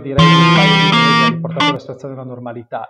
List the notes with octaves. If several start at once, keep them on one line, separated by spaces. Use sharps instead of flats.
E3 F3
G3
A#3
D4